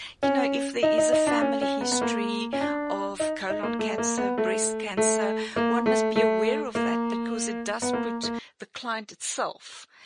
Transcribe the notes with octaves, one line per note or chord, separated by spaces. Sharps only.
C#4
D#4
D#4
D#4
D4
C#4
C#4
B3
B3
A#3
C#4
D4
D#4
D#4
A#3
A3
A#3
B3
A3
A3
A#3
A3
A3
A#3
B3
A#3
A#3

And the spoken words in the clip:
You know, if there is a family history of colon cancer, breast cancer, one must be aware of that because it does put the client itself,